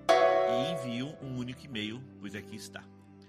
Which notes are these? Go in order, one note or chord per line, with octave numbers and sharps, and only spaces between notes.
F#4 B4 C#5 E5 F5